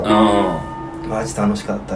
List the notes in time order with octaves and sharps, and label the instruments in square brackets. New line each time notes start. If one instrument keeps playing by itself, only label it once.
[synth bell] E4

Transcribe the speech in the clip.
うんマジ楽しかった。